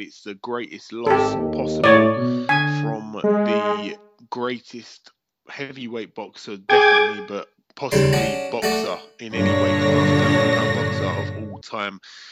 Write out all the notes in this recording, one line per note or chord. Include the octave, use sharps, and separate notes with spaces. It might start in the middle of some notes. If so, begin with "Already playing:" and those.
G#1 G4 A4
D#2
A2 C#5 D5
B2
D3 G#5
G#3
G#4 G5 D6 G#6
D#2 C#3 G3 C6
C#4 D4 F#4
A3 F#4 D5
G2 A#2 D3 D4 C#5 A#6